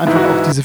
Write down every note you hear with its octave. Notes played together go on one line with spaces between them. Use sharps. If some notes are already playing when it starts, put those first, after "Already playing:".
G#2 E3 E4
F#4
E4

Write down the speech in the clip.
einfach auch diese